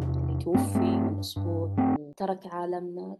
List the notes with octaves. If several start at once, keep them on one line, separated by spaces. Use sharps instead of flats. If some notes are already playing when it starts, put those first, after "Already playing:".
Already playing: E2 C3
G2 A3 C4
A3 C4
G2
A3 C4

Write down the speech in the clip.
اللي توفي من أسبوع وترك عالمنا.